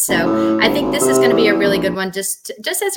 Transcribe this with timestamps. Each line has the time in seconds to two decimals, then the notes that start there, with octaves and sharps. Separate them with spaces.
0.08 F#1
0.25 A2
0.62 G1
0.81 G#1
1.01 C3
1.31 E2
1.64 A#1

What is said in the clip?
So i think this is going to be a really good one just just as